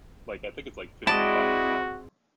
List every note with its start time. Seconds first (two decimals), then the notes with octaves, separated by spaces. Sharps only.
1.07 G#3 C4 E4 F#4 D5 D#5 A5